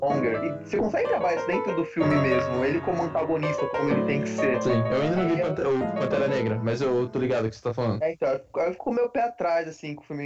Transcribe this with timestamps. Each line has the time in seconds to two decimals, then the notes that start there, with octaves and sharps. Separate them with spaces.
0.09 G#2 E3 G#3 C#5 D#5
0.34 D5 E5
1.04 C5 D5
1.20 B4 C#5
1.37 A#4 C5
1.52 A4 B4
1.68 A#4 C5
2.00 F#2 C#3 F#3 C#5 D#5
2.10 E5
2.16 C#5 D#5
2.31 C#5 D#5
3.43 C5 D5
3.58 B4 C#5
3.74 A#4 C5
3.90 A2 F#3 A3 C5 D5
4.38 C#5 D#5
4.53 C5 D5
4.69 C#5 D#5
4.85 C#5 D#5
5.01 D#5 F5
5.16 E5 F#5
5.80 A2 F3 G#3 D#5 F5
5.96 C#5 D#5
6.11 C5 D5
6.28 A4 B4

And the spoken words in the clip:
Monger. E você consegue trabalhar isso dentro do filme mesmo, ele como antagonista, como ele tem que ser. Sim, eu ainda não vi eu- Pante- o Pantera Negra, mas eu tô ligado o que você tá falando. É, então, eu fico meio pé atrás, assim, com o filme.